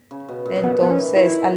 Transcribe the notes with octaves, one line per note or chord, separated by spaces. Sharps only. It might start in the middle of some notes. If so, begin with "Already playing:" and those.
C#3
B2
A#2
B2
C#3 B3
D#3 B3
C#4
E3
D#3 E4